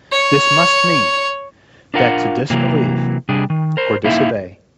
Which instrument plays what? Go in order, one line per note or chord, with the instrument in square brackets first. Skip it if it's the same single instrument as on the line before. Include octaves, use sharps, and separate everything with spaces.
[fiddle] C#5
[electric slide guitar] D4 F4 A#4 F5 F#5
C3 E3 F#3 A#3
C3 G3 D4 G#4
D#3
A#4 C5
A#3 D#4 E4 E5 F5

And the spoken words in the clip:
This must mean that to disbelieve or disobey